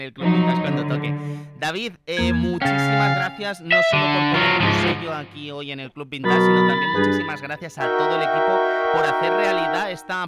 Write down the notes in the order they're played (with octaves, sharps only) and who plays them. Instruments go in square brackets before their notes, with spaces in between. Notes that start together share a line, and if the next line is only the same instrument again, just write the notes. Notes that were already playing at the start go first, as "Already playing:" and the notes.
[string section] F3 F#3 D#4
D3
[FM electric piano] E2 A#3 G#6
[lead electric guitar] C#3 C#4 [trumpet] F5 [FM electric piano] G5 G#5 A6
[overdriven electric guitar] E5
D3
F#3 F4
G#2 F3
[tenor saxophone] B2 [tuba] F#3 [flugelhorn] A#4 [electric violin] B5 A6
[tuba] G2 [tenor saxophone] G#4 [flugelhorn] B4
[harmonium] D#4 F#4 A#4 E5 G5